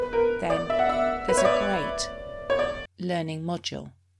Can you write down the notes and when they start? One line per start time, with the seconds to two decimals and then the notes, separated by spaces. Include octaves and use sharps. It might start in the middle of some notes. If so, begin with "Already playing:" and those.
Already playing: B4
0.13 A#4
0.50 D5
0.70 E5
0.79 F#5
0.89 E5
1.29 B4
1.37 C#5
1.45 D5
2.50 C#5
2.59 D5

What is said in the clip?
then there's a great learning module